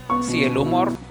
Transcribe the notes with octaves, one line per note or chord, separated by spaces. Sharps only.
B3 C#6
B2
B2
E4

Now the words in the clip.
si el humor,